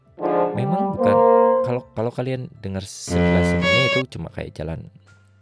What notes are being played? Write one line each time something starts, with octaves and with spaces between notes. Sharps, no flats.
G#2 D3 F3
G3
A#3 C5
F2
C#5